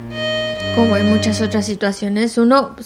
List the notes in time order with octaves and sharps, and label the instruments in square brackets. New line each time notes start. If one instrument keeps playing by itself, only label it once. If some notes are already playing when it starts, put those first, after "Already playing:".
Already playing: [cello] A#2
[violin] D#5
[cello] G2 [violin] D#5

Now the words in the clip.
como en muchas otras situaciones, uno